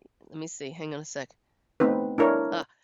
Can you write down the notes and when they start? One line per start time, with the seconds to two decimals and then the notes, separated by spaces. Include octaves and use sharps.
1.80 A3 B3 C4 D#4 B4
2.18 D4 E4 A#4 C#5